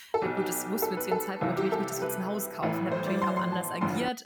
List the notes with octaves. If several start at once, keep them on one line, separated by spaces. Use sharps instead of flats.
A4
B1 B2 G4
G4
A4
B4
A4
C2 C3 E3 F4
G4
A4
B4
A1 A2 E3
C5
D5
C6
C6
A5
A1 G2 D3 F3 C6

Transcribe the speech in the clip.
Äh, gut, das wussten wir zu dem Zeitpunkt natürlich nicht, dass wir jetzt ein Haus kaufen. Er hat natürlich mhm. auch anders agiert.